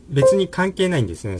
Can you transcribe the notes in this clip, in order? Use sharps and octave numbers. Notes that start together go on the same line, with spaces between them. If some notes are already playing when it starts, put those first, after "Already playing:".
C5